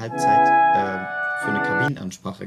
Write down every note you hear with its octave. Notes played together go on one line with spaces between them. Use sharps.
C#3 E3 B3 E4 E5 G#5
D5 F#5
C#3 E3 B3 D4